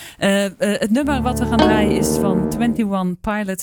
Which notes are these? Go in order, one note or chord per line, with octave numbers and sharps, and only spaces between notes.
D2 A2 A3
A1 D#2 D#4 F#4